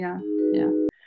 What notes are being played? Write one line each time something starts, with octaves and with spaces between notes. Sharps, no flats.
D#4 G#4
F#4 B4
D#4 G#4